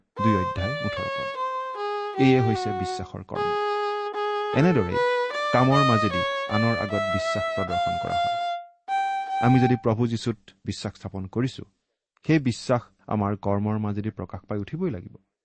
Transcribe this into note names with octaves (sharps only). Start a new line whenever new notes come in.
C5
D5
C#5
C5
G#4
G4
F#4
G#4
G#4
A4
B4
D5
D#5
C#5
D5
E5
F5
F5
G5
G5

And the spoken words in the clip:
দুই অধ্যায় ওঠৰ পদ। এয়ে হৈছে বিশ্বাসৰ কৰ্ম। এনেদৰেই কামৰ মাজেদি আনৰ আগত বিশ্বাস প্ৰদৰ্শন কৰা হয়। আমি যদি প্ৰভু যীশুত বিশ্বাস স্থাপন কৰিছো সেই বিশ্বাস আমাৰ কৰ্মৰ মাজেদি প্ৰকাশ পাই উঠিবই লাগিব।